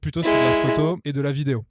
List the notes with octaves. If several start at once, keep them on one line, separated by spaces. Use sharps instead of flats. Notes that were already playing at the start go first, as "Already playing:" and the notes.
G#3 E4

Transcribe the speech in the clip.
plutôt sur de la photo et de la vidéo.